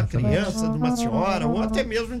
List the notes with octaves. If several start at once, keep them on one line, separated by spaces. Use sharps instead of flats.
G#3
G3
A3
B3
A#3
A3
G#3
A#3
A3
A3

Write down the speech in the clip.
Exatamente. criança, de uma senhora ou até mesmo